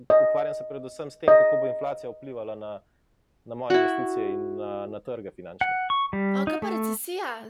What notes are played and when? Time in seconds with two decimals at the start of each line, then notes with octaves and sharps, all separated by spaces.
0.10 D#5
1.28 D#5
3.70 E4 F#4
5.61 F#5
5.90 C#6
6.13 G3
6.47 D#4
6.62 A3